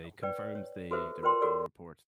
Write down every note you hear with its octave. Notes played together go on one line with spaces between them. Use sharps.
B4 D5 G5
C#5
F#4 G4 A4 B4 C5 E5
F4 A#4 C5 D5 G5 C6
F#4 G4 A4 A#4 C#5 D5